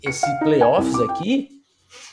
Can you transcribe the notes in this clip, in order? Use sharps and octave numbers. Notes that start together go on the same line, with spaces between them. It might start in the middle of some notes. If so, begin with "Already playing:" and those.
C#7
F5
D#4
G#5
C2
D6
G5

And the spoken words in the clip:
esse playoffs aqui